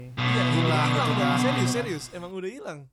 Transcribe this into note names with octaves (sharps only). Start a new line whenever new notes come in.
B1 B2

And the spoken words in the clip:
Iya, emang udah hilang hilang gitu bang. kan, Serius, gitu kan. serius. Emang udah hilang.